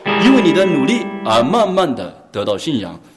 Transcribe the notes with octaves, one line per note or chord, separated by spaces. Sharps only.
G3 G#3 E4 G4 G#4 A#4